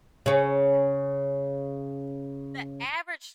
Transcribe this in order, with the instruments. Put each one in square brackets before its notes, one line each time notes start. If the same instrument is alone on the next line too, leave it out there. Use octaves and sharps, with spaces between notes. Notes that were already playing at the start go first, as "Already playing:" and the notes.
[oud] C#3 C#4